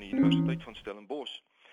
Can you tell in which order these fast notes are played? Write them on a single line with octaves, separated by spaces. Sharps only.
C4 C#4 E3